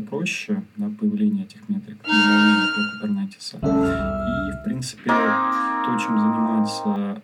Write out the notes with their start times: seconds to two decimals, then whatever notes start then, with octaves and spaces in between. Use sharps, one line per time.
2.07 D#4 F6
3.63 B1 D3 G3 A3 C#4 A4 E5
3.83 B1 F2 F6
3.99 B1 E2 G3
5.09 A#3 C4 D#4 D6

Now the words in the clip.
проще, да, появление этих метрик, добавление этого Kubernetes. И, в принципе, то, чем занимается